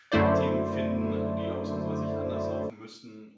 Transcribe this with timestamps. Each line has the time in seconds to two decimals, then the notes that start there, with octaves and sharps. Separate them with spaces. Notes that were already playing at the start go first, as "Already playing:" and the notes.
0.12 F#2 D3 A3 E4 C5 D5